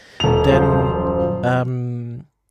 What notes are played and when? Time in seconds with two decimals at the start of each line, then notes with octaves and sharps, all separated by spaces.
0.20 D#1 F7
0.48 F#2 F3 C5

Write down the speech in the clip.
Denn ähm,